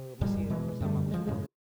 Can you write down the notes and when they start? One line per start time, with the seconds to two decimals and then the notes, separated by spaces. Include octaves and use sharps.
0.21 F2 A#2 G3 G#3
0.50 B2 E3 G#3
0.80 F#2 D3 G3 A3
1.11 F3 G#3
1.26 F#2 A2 C#3 G#3